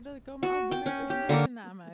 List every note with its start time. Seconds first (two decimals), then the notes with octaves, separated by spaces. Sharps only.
0.43 F#4
0.71 G5 D6
0.86 C#4
1.10 G4
1.29 D3 A#3 A#4 D6